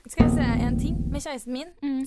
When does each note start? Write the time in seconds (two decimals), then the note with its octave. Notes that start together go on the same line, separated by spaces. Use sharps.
0.19 D1 A1 A#3 B3